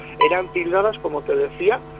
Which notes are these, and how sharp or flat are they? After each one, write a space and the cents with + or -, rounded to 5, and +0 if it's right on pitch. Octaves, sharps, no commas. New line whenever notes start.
B5 +15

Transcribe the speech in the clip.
eran tildadas, como te decía,